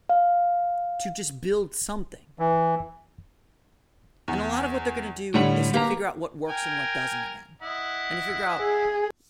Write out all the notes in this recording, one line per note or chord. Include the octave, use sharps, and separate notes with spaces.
F5
E3
E2
A2 D3 G3 C#5 B5
A#3 G4 B4 A#5
A#4 G5 G#5
E4 D#5 F#5
G#4